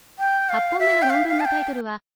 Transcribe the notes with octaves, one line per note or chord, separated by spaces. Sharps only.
G5
F5
E5
G5
F5
F5
A5
G5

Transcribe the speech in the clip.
8本目の論文のタイトルは、